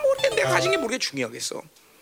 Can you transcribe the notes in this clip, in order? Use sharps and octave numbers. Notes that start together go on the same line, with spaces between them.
A5
D#5
C3
E5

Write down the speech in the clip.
모르게 내가 가진 게 모르게 중요하겠어.